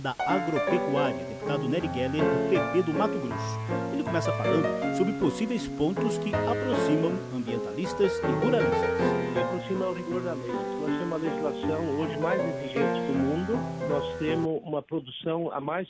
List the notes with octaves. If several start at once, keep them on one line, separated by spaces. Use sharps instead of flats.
F#5
D3 F5
D5
G3 B3 C#5
C5
C3 C#5
D#3 G#3
F2
C#3 F3 A3 C#4
A#2 D5
F3 G#3 C#4
A2
F3 A#3 C#4
A2 E5
D5
F#3 A#3 D5
D#5
C#3 F5
F#3 B3
C#3
E3 G#3 B3
G#2 D#5
F3 A3 C#4
B2
G#3 C4
E2 B4
A#4
C3 D#3 F#3 A4
A#4
F2 A#4
A4
A#4
C3 F3 G#3 B3
A#2 C5
F#3 B3
B2
G3 B3
D3
G3 A#3
G2
E3 A3
B4
C5
C3 C#5
F3 A#3
F2
C3 E3
C5
E2 B4
B2 G3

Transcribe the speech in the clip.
da Agropecuária, deputado Nery Geller, do PP do Mato Grosso. Ele começa falando sobre possíveis pontos que aproximam ambientalistas e ruralistas. O que aproxima o rigor da lei. Nós temos uma legislação hoje mais exigente do mundo, nós temos uma produção a mais